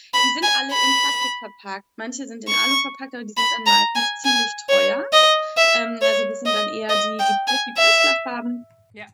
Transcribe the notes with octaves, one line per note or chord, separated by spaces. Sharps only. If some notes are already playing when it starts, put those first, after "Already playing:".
B5
G#5
B5
C#6
B5
A#5
G#5
G#5
C#5
D#5
E5
C#5
D#5
D#5
G5
G#5
E5